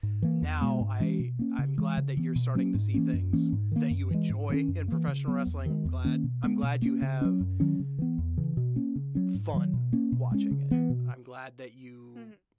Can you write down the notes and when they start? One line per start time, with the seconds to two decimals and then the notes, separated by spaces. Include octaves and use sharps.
0.03 G#2
0.22 E3 A#3
0.42 E2
0.61 B2 G#3 B3
0.81 G#2
1.00 E3 G#3 C#4
1.19 B2
1.39 A#3 C#4
1.59 C#3
1.78 E3 G#3
1.97 C#3
2.17 E3 B3
2.36 B2
2.55 F#3 A#3 C#4
2.74 G#2
2.94 E3 A#3 C#4
3.14 F#2
3.33 E3 A#3 C#4
3.53 G#2
3.72 D#3 A#3
3.91 F#2
4.11 E3 G#3
4.30 G#2
4.50 D#3 A#3 C#4
4.68 F#2
4.88 E3 A#3
5.08 C#3
5.27 F#3 B3
5.46 E2
5.66 D#3 G#3
5.85 E2
6.05 D#3 A#3 C#4
6.24 B2
6.44 G#3 B3
6.63 B2
6.82 A#3 C#4
7.02 C#3
7.21 F#3 C#4
7.40 F#2
7.60 D#3 F#3 C#4
7.80 C#3
7.99 E3 B3
8.18 E2
8.37 C#3 E3
8.57 B2
8.76 A#3 C#4
8.95 C#3
9.15 F#3 C#4
9.35 G#2
9.54 D#3 F#3
9.74 B2
9.93 A#3 C#4
10.12 B2
10.32 G#3 C#4
10.51 C#3
10.71 E3 B3
10.90 B2